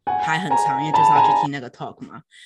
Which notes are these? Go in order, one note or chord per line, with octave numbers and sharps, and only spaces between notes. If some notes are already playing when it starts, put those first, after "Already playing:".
F#5 G#5
G#5 A#5
A5 B5
G#5 A#5